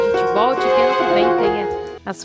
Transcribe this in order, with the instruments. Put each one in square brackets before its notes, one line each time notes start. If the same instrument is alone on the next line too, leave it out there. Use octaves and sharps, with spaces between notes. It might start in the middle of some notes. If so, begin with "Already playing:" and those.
Already playing: [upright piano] A#4 C5
F#4
F#4
[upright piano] F#4 [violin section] G#4 C5 F#5
[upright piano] F4
F4
F#4
A#4
G#4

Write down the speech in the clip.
gente volte, que ano que vem tenha as